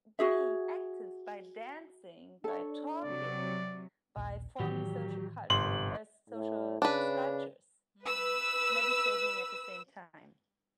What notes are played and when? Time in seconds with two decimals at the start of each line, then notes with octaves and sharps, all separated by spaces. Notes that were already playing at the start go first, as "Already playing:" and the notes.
0.19 F#4 G#4 E5
2.44 D4 A4 C#5
3.04 C3 F#3 D5
4.17 D#1 A#1
4.60 A2 D#3 E3 F#3 G4
5.50 G1 F2 G#2 C3 G4 C6 F#7
6.30 A2
6.82 C#3 D4 B4
8.05 B4 E6